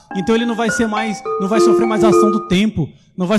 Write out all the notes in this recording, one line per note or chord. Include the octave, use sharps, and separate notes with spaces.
D4
D4
C5
G5
A4
F4 A4
G5
F4
A4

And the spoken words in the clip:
Então ele não vai ser mais, não vai sofrer mais ação do tempo, não vai